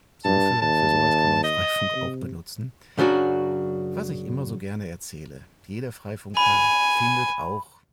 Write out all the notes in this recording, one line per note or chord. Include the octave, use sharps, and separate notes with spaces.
G2 A5
D#2 A5
D#5
C3
F#2 C#3 F#3 D4 F#4
G#5 B5